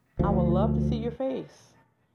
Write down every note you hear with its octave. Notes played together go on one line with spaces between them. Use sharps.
D2 F3